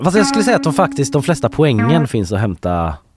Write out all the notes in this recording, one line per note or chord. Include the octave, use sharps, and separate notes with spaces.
C#4
A#3